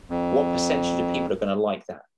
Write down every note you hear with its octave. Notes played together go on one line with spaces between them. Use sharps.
F2